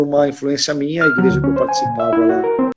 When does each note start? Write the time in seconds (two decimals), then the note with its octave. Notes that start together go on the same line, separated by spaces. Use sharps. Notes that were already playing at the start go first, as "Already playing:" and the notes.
1.01 F6
1.18 F#3
1.31 D2
1.44 C#4
1.56 C5
1.69 G#5
1.85 A#2
2.00 E5
2.13 E4
2.29 F#4
2.44 A#4
2.59 C4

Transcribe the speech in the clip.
uma influência minha, a igreja que eu participava, ela